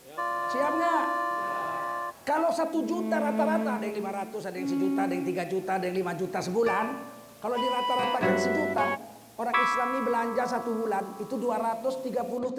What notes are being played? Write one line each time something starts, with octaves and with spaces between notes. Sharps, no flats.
F4 D5
A3
C#4
D5
B5
A#3 B3
G2 F#3 E5 F#5
C#4 C#5
B5 C#6 D6 E6 G#6 B6